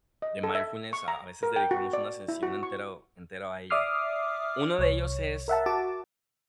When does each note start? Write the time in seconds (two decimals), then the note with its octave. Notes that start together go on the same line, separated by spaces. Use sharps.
0.22 D#5
0.44 A4
0.55 E5
0.93 C#6
1.08 A#5
1.43 A#4
1.56 G5
1.71 F#4
1.93 D5
2.28 E4
2.43 F#4
2.63 C#6
3.70 D5 E5 D6 D#6 F6 C7
4.79 C2 C#5
5.48 A#4 E5 F#5 A5
5.66 F#4 A5 D6